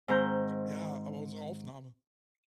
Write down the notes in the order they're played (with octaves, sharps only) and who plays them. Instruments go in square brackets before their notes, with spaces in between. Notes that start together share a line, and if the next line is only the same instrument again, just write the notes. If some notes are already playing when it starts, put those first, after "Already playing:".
[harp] G#2 D#3 C4 A#5 G6